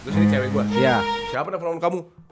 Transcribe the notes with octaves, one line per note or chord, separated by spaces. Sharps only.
G#2
A#4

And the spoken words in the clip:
Terus ini cewek gua. iya. Siapa nelfon kamu?